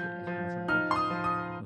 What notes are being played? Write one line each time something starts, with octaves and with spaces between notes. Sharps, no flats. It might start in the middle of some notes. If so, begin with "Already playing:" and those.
Already playing: F3 G6
F3
D#4 F6
C6
D#6
F3
D#6